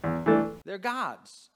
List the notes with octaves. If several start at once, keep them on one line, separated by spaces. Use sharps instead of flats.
E2
E3 A3 D4